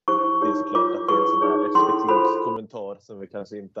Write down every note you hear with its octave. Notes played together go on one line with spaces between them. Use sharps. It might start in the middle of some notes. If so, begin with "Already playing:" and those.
E4 G4 C5 C#6
D#4 G4 A#4 C#5
F4 A#4 C#5 D6
E4 G#4 B4 C#6
D#4 G#4 C#5
C#4 E4 A4 C6
F4 A4 C5 B5